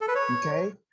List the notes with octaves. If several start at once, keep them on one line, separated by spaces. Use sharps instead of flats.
A4
B4
C#5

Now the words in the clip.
Okay.